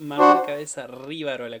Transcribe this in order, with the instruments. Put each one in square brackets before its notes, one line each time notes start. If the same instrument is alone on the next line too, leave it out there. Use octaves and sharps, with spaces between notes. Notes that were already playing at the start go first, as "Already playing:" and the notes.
[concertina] D4 F#4 C5 F#5